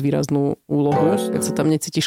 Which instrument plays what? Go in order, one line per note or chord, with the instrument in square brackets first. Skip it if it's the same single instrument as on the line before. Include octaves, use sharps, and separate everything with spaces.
[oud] F#3 A3 C4 [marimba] B4 G5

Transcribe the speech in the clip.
výraznú úlohu, no, keď sa tam necítiš